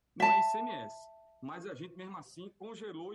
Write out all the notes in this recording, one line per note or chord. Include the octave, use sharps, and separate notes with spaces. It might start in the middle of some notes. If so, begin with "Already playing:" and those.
E5 A5